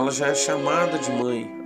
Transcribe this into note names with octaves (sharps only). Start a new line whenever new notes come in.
C#4 F4 G#4 C#5
C5